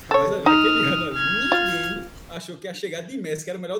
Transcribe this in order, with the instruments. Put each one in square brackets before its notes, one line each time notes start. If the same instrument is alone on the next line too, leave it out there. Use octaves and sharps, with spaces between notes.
[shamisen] A4 C#5
[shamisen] D#4 [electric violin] D#6 F6
[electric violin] F6 G#6
[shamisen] F4